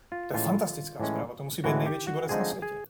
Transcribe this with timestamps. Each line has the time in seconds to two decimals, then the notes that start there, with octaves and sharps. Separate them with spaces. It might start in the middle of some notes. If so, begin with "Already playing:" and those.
0.12 F4
0.34 A2 E3 G#3 C#4 F4
1.00 A2 E3 G#3 C#4
1.64 A2 E3 G#3 C#4 F#4
1.86 G4
2.07 F#4
2.29 D3 F3 G#3 C4 D#4 G#4
2.62 G#4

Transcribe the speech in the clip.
To je fantastická zpráva, to musí být největší borec na světě.